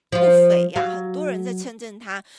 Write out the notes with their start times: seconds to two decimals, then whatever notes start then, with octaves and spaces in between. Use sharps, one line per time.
0.12 F3 F4
0.76 F#3 F5